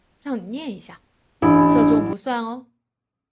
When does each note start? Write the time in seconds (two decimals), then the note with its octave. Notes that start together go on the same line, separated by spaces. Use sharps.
1.42 A1 D4 E4